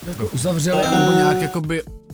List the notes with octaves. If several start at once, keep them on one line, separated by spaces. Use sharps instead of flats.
D#3
C4
F#3